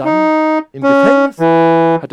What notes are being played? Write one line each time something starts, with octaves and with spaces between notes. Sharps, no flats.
D#4
C#4
E3